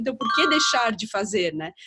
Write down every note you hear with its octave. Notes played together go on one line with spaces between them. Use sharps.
C#6 D6 F6 G6